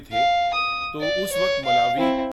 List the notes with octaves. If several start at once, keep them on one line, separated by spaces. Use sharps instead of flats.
F5
D#6
D5
C#5
F5
C4 E4